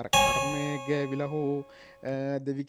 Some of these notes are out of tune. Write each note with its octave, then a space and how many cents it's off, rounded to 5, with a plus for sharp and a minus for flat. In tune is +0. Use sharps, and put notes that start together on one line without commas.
C#5 -25 G#5 +0